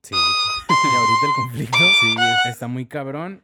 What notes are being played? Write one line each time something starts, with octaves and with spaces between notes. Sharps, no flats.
D#6
C6
D6
F#5